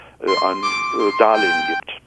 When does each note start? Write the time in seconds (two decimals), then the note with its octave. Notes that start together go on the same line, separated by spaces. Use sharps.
0.28 C6
0.63 D6
0.99 C6
1.34 G5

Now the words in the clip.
äh, ein Darlehen gibt.